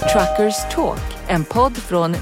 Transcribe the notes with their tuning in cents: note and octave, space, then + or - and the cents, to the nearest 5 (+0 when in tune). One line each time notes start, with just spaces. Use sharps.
D#5 +0 G5 -35